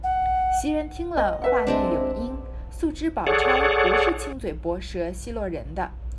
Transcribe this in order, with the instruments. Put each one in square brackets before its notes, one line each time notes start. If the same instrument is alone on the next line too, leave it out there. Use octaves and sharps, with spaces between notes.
[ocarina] F#5
[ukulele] D#5
B4 E5 F#5
[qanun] G#3 C4 D4
[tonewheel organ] G#4 A4 C#5 D5 F#5